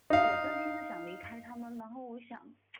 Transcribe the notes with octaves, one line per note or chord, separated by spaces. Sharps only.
D#4 F5